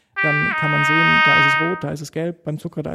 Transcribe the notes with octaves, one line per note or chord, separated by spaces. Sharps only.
G4
D#4